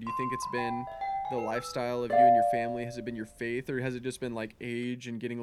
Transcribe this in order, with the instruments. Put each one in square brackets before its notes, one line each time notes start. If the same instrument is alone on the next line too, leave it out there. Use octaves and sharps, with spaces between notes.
[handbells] C6
C6
B5
G5
E5
G5
G#5
B4
E6
[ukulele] D5 F5